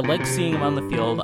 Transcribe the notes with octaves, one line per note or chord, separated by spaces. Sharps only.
A#2
C3
G2
E3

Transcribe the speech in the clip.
like seeing him on the field.